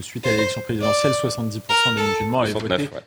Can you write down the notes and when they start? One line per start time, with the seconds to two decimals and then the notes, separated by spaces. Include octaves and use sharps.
0.25 C5
0.82 D5
1.69 A#4
1.97 A4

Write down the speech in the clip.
suite à l'élection présidentielle, 70% des musulmans avaient 69, voté ouais.